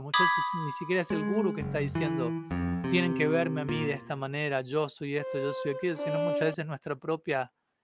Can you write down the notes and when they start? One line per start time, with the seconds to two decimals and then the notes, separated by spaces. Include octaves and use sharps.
0.14 B5 D6 D#6 G#6 B6
1.10 G#3
1.61 F#1
1.95 E3
2.51 F2
2.84 C3
3.69 A#2
5.18 C5
5.97 D4